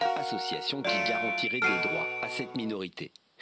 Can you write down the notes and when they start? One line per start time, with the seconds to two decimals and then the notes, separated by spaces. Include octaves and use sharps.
0.01 F#4 A#4 F5 F#5
0.85 F#3 A3 F4 D5 D7
1.62 B2 F#4 A4 F6 C7 D#7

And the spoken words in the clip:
association qui garantirait des droits à cette minorité.